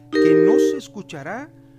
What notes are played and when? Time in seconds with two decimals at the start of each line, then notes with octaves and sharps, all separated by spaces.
0.13 D#4 G4 A#4